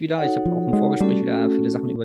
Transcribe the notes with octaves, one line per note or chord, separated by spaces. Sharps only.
D#4 F#4 A4 C#5 F#5
F3
G#3
G3 A3 C#4 F#4 A4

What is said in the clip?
wieder. Ich habe auch im Vorgespräch wieder viele Sachen über